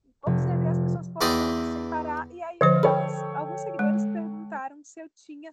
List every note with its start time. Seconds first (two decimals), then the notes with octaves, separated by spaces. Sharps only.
0.26 F1
1.21 E2 E3 D5 D#5 G5 C6
2.61 D3 F3 C5 C#5
2.83 A4 C#5 G5 B5
3.79 G#3